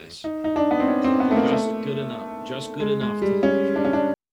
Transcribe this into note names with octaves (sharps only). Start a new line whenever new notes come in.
D#4
D#4
D4
B3
C4
C#4
C4
B3
A3
A#3
A3
G#3
G#3
G3
C#4
D4
C#4
D4